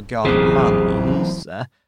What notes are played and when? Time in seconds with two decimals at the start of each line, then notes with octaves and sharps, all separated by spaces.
0.25 A1 D#2 C3 E3 F#3 C4 G#4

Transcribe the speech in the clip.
går man ur huset